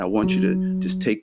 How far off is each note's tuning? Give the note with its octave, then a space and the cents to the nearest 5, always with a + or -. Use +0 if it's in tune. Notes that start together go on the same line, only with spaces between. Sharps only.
F#3 +15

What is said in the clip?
i want you to just take